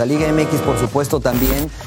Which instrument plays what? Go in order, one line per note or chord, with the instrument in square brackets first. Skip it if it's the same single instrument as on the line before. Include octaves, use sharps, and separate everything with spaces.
[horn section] E3 G3 A#3 D#4 F#4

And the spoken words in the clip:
A Liga MX, por supuesto, también.